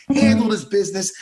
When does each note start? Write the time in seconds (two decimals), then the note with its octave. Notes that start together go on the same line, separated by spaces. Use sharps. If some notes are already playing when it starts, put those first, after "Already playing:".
0.10 C#4
0.16 D4
0.22 A3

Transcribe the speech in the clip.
Handled yeah. his business.